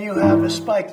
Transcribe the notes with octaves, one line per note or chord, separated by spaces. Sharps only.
E3
G#2
E3